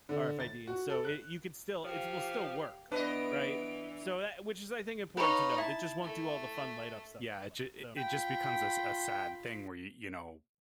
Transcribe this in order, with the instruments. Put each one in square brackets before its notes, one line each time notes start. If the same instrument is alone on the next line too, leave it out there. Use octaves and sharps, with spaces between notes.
[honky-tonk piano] D3
A6
F#4
A4
F#6
[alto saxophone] F3 [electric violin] G4 F5
[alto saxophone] E3 [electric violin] B3 D7 [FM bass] D4 [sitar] B4 D#5
[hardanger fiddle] D#4 F5 [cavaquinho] B4 C#5
[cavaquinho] E4 [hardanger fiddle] A5
[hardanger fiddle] A3
[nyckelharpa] F4 B5 [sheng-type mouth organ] G5